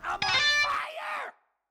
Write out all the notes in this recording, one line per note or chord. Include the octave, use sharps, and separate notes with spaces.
G#5
F#4
C5
D5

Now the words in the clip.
I'm on fire.